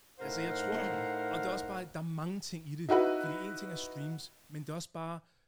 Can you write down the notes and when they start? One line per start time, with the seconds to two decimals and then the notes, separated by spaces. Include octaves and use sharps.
0.19 A2 D#4 A#4 C5 F5 F#5
2.89 D#4 E4 F#4 B4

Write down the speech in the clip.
Altså, jeg tror, og det er også bare, der er mange ting i det. Fordi en ting er streams, men det er også bare